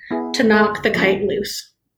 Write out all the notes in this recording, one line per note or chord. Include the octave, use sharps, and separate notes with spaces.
B3 E4 G#4
A3
F3 A#3 C#4